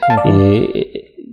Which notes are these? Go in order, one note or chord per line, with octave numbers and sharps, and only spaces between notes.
F5
A5
D5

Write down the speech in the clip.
Eh,